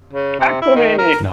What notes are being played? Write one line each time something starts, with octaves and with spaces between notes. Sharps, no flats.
C#3
C3
E4
D#3
A#4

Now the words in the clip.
Eccomi!